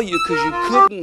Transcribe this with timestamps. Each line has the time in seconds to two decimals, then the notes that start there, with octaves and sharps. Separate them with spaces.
0.13 E6
0.30 A#4
0.51 F4
0.73 G4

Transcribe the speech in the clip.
you because you couldn't